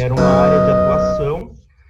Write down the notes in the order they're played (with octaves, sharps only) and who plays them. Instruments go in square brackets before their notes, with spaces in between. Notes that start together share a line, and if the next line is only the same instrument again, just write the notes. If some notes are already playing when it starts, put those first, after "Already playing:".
[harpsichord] B1 F#2 B2 [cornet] D#5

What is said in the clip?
Era uma área de atuação,